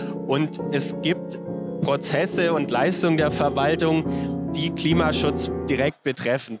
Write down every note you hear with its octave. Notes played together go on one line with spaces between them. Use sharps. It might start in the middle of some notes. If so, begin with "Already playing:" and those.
Already playing: D3 F3 G#3 C#4 A4
A#4
D3 F3 G#3 C#4 A#4
C#5
C5
D3 F3 G#3 C#4 C5
B4
A4
G#4
D3 F3 G#3 C#4 F4
E4
F4
G4
E2 C#3 F3 A#3 C#4 F#4
G#4
G4
F4
F4
E2 C#3 F3 A#3 C#4 F4
E4
E2 C#3 F3 A#3 C#4
G4
F#4
G4